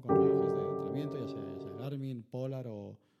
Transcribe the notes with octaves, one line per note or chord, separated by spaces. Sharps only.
F#1 F#2 D3 F#3 G4